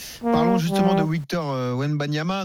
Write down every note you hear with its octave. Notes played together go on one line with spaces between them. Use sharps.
A#3
G3